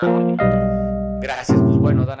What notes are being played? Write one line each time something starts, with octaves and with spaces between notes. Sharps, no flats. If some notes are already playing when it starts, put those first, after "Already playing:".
F3 A#3
B1 G3 D#5 F5
F#2 A2 C3